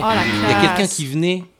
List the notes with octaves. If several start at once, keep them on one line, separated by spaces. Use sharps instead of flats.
G#2
A#2
G#2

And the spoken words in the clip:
Oh la Il y a quelqu'un qui venait,